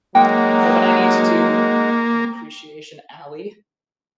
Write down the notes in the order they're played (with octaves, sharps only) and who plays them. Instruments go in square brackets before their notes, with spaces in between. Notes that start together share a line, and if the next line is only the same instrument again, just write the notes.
[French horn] F#3 [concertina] G#3 D#4 F#5 [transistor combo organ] A#3 [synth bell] G5